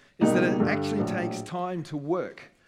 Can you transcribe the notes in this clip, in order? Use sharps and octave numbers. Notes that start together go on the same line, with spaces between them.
C#2 B2 G3 A#3 D#4
G2 D3 G3
A#1 A2 F#3